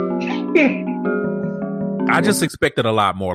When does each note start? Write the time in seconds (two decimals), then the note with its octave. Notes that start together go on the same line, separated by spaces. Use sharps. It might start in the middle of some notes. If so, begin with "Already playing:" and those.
Already playing: F#3 F4 G4
0.10 B3
0.30 D4
0.48 D4
0.68 F#3
0.87 B3
1.05 G3 F#4 G#4
1.24 E3
1.43 E3
1.62 G3
1.81 E3
2.00 C4
2.19 E3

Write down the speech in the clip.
I just expected a lot more.